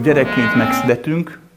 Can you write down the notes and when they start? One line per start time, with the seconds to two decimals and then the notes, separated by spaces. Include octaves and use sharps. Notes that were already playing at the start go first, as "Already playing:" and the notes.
Already playing: A#3
0.08 A#1
0.23 G#3
0.30 A#3
0.52 C4 C#4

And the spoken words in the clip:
gyerekként megszületünk,